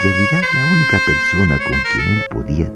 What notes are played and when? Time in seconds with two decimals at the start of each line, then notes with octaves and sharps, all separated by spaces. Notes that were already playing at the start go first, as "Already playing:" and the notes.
Already playing: C#5
0.42 C5
1.47 C5
1.59 C#5
1.72 C5
1.84 A#4
1.98 A4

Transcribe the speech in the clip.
realidad la única persona con quien él podía